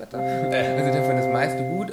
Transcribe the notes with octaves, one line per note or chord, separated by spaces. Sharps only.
C3 F5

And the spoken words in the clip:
Wetter. Ja. Also davon das meiste gut,